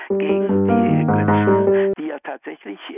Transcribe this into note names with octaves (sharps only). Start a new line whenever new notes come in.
G3
G3
G2
A#3
D#3
G#2
G#2
G3
G3